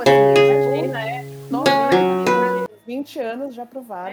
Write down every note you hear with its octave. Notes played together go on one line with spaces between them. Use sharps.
C#3
G#4
C#4
F#3
B4